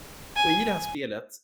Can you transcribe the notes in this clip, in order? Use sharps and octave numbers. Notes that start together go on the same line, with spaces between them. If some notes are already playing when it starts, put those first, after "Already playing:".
G#5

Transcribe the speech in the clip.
Och i det här spelet,